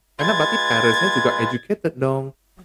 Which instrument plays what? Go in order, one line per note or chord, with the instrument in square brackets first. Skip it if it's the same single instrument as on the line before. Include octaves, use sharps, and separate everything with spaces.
[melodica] G#3 F4 B4 [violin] G#6 A6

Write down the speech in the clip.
Karena berarti parentsnya juga educated dong.